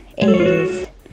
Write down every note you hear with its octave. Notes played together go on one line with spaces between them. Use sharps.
G#3
A4
C#5
F4
F#4